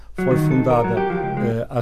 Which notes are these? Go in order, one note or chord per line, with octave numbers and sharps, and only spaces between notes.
F#3
D#3
A4
A#4
F#3
G4
F3
C#2
G#3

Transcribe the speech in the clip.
foi fundada a